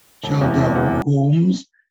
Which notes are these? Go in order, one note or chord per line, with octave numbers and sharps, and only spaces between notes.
E1
E2 C3
E1
E2 C3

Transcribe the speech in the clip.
shelter homes